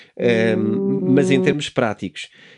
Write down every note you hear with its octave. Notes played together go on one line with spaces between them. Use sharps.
F#3
G3
F#3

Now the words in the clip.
uh, mas em termos práticos,